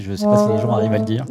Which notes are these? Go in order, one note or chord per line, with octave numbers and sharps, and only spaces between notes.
G#3
A3
G#3
A3